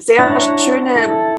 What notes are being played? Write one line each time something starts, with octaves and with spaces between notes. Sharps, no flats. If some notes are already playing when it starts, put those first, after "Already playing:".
D4 E4 C#5 F#5 A#5
E4 A4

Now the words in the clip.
sehr schöne,